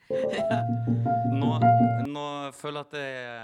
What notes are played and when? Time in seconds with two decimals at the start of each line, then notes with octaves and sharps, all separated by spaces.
0.10 C5
0.24 D5
0.37 E5
0.50 A#2 F5
0.68 A#2
0.87 A#2
1.05 A#2 F5
1.25 A#2
1.43 A#2
1.61 A#2 F5
1.80 A#2